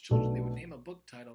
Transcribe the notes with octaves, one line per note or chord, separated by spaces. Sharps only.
B1 B2 A3 D4 A4